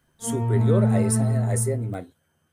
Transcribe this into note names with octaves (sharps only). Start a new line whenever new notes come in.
A#2 A#3
A3
A#2